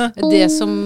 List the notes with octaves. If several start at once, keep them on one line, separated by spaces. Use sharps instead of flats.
D#4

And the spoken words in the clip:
Det som